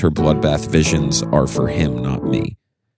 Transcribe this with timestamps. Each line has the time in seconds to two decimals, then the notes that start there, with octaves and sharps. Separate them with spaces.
0.17 A2 A3 F#4
0.85 A1 A2 E3
1.55 D2 D3 A3 D4
2.23 A2 F#3 A3 E4